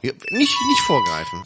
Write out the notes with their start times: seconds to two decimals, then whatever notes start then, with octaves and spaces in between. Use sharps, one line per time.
0.24 E7
0.35 A6
0.45 C#6
0.56 B5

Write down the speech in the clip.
Ja, Nicht, nicht vorgreifen.